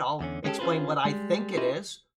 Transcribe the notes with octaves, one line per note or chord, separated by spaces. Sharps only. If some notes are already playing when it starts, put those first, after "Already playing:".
E2 D3 C#4
G#3 C#4 F4 G4 A4
C#4 F4 F#4 G#4 B4 C5
G3 G#3
C#4 E4 F4 G4 A#4 D#5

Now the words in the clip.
I'll explain what I think it is.